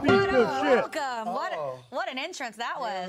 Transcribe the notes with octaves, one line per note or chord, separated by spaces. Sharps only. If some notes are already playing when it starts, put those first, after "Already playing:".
G4 F5